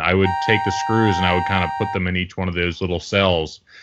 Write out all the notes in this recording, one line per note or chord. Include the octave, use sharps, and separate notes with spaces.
G5 A#5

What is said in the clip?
I would take the screws and I would kind of put them in each one of those little cells,